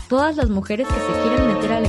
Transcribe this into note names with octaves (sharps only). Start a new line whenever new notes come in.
A#3 D#4 A4 C5 C#5 D#5 C#6